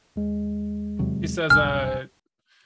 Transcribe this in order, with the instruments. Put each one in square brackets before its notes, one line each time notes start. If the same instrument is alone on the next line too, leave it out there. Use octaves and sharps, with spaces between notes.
[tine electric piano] D#2 G#3
[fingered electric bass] E2 C3 F#3
[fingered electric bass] E1 B1 G2 [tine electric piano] G#5 E6 [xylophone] F6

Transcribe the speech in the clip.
She says, uh,